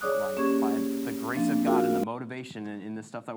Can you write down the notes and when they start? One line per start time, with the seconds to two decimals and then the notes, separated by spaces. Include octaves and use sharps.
0.01 G#4 C#5 D5 D6 D#6 F#6
0.36 A#3 C#4 G4 G#4 C#6 G#6
1.34 F3 A#3 C4 D4
1.67 F4 F#4 G#4 A#4 F5